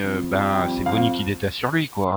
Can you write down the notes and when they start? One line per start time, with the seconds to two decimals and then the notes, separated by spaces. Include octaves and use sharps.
0.03 F2
0.31 G3
0.45 G5
0.59 F2
0.86 F2 F5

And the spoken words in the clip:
euh, ben c'est Bonnie qui déteste sur lui, quoi.